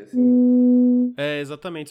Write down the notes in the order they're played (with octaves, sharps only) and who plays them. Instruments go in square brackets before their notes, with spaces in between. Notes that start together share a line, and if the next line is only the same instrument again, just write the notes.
[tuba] B3